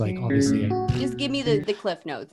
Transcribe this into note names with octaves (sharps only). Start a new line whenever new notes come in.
F#3
C#3
A2
F#4
B2
D3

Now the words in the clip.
Like, obviously, I Just give me the the cliff notes.